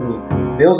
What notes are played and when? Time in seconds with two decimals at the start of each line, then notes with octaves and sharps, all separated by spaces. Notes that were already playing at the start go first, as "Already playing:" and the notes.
Already playing: C#2 B2 C5
0.31 C#2 B2